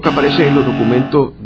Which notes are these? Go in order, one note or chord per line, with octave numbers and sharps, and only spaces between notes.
F#2 C#3